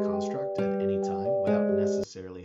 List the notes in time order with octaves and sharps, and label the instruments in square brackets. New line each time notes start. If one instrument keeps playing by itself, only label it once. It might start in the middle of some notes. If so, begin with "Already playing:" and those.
Already playing: [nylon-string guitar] G#3 [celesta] G4 B4
[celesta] G5
D5
[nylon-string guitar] G3 [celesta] B4
[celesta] G4
G5
D5
[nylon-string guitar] G#3 [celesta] C5
[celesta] G4